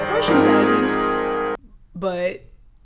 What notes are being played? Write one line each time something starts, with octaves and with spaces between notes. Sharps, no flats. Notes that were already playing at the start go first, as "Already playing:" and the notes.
Already playing: G2 D#3 G3 G#4 C5 D5
D5
G#2 F3 C4 D#4 A#4
G#4
G#4